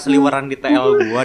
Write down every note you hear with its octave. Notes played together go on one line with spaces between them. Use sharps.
C#4
D4
G#4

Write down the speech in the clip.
seliweran di TL gua